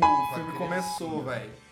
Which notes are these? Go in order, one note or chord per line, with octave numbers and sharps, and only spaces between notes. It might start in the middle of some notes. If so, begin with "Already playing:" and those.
G#5 B5